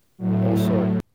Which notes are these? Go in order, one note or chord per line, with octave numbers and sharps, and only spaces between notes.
A2 F#3